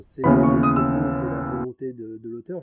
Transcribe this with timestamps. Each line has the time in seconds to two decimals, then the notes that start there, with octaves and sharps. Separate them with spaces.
0.24 D#2 C#3 E3 B3 B5
0.43 C#6
0.63 D#6
0.76 E6